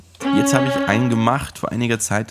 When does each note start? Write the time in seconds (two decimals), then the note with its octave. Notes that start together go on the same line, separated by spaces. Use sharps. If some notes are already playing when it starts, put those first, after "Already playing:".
0.23 C#4